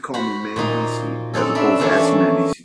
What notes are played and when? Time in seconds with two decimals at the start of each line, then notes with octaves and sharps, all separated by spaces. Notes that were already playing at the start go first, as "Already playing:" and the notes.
0.14 F#4 C5 B5
0.56 A#2 A#3 D#4 C6
1.34 C4 C#4 D#4 A4
1.55 D4 E4 E5
1.79 E3 A3 A#3 C#4 D4